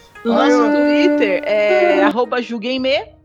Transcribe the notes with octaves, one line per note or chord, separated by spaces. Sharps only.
D4
F#4
F4
D4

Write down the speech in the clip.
No Olha, nosso eu- Twitter é arroba julguemme